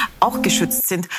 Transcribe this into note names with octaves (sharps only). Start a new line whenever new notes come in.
G#3
A3 C4
B3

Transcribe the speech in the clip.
auch geschützt sind.